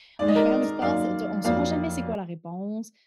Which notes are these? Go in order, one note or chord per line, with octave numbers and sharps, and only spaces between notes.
G#2 D#3 G#3 D5
D#5
A#4 D5
F#2 D#3 A#3 D5 F5
F2 D#3 F#3 A#3 D5 F5